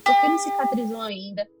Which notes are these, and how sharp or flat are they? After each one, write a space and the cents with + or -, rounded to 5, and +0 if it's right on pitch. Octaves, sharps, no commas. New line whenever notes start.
G4 +35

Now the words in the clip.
Por que não cicatrizou ainda?